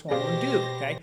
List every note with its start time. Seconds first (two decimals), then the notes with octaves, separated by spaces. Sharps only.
0.11 B2 G4 G#4 C5 D5 F5 A#6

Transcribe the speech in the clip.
hormone do? Okay.